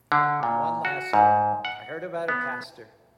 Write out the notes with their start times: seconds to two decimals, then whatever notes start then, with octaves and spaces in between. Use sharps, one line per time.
0.12 D3
0.43 A#2
0.85 F#4
1.13 G#2
1.65 F#5
2.28 B3